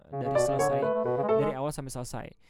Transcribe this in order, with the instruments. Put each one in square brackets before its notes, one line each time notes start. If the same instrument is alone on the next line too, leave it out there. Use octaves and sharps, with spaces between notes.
[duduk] C#3
C#3
[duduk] B2 [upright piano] D5
[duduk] C#3
[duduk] D3 [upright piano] C#5
[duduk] C#3
[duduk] A3 [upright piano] B4
[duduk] A3
[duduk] B2 [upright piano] B4
[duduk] C#3
G#3
[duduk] A3 [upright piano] A4
[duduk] G#3